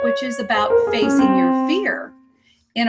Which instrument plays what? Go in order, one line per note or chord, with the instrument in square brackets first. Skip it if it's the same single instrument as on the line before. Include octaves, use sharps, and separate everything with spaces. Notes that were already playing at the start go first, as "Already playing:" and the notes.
Already playing: [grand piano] C#5
C5
A#4
G#4
C#4
C4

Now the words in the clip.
which is about facing your fear in